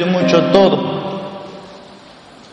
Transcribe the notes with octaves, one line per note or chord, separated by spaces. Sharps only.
C4 D#4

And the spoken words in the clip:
y mucho todo.